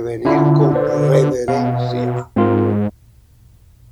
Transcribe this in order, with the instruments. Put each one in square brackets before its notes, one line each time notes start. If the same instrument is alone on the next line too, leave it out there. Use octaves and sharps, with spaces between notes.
[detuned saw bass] D3 [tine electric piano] C#4 E4 F4
[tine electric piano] B4 C5 D5
[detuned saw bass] B2 [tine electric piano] F5
[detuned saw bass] G#2 [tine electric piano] C4 F4 A#4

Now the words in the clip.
venir con reverencia.